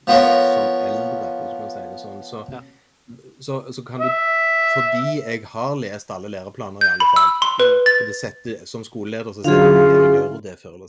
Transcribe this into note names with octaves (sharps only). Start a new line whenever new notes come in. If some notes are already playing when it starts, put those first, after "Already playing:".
F3 B3 F4 A#4 C#5
E5
G6
B5
E6
C6
B4
A6
D3 F#3 C#4 E4 F4 G#4 F5